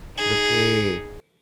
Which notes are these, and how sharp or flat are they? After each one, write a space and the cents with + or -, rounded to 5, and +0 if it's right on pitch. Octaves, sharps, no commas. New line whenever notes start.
D#4 +0 G#4 +0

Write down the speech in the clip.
Creo que